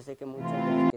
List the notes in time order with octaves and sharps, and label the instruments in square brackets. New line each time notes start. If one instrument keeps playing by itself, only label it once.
[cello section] C3 E3 A3 C4 F4